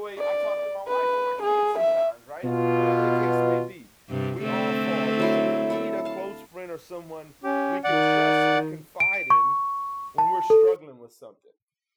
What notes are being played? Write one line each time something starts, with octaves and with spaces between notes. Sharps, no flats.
D5
B4
G#4
E5
B2 B3 F4
G2 C3
D3 A3 C4
F#3 E4 C6
A4 E5 B5
F5 A5
C#4 G4
D#3 D5 F#5
D7
C#6
A5
A4